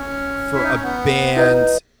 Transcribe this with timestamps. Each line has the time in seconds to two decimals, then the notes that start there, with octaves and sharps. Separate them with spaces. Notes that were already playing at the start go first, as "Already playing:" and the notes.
Already playing: C#4
0.54 E4
0.64 D#4
0.74 C#4
0.83 B3
1.36 D#4 E4 B4 D#5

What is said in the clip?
for a band